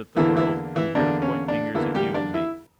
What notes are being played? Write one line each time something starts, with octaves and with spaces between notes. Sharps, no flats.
E2 D3 E3 A#3 E4
E3 E4
E3 E4
E2 D3 A#3 D4
C#4
D4
E2 D3 E3 A#3 E4
G3 G4
D4 D5
E4 E5